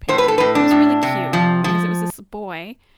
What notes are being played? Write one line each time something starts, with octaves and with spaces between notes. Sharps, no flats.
A2 C5
B4
A4
A2 B4
D4
A2
C3
F3
F3